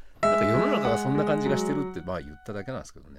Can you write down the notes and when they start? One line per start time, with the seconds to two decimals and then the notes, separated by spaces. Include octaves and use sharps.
0.23 G#3 E5
0.54 G#3
0.84 G#3 F#5
1.15 G#3
1.46 F#3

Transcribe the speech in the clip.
なんか世の中がそんな感じがしてるってまあ言っただけなんですけどね。